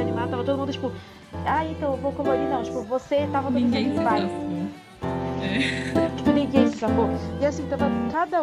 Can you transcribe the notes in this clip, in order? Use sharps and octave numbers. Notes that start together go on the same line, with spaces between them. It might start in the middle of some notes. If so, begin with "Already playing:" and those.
Already playing: G2 F3 E4 G4
F2 E3
E4 G4
G2 D3 F3
C4
D4
E4
D4 F4
E2 C3 F3
C4 E4
A#3 D4
A#3 D4
F2 E3 A3 C4
G3 A#3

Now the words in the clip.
animar, tava todo mundo, tipo, ah, então eu vou colorir, não. Tipo, você tava todo isso Ninguém aqui, vai. safou. Tipo, ninguém se safou. E assim, tava cada